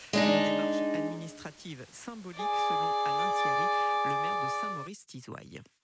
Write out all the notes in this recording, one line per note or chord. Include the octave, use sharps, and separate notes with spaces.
G#3 D4 D#4
G#4 D5